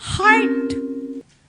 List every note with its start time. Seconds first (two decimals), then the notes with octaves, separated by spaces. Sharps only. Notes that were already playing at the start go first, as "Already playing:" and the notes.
0.20 G4
0.23 C4
0.26 C#4
0.30 F4
0.33 A#4